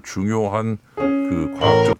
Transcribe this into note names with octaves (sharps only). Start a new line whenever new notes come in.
C#4 G#4
A1 A2 A#4 F#7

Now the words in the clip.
중요한 그 과학적